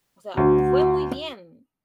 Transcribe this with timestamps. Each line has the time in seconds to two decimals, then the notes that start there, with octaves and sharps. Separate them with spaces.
0.37 D2 F#4